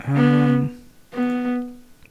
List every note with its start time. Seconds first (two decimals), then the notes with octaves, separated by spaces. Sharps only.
0.16 B3
1.14 B3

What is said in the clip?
Um,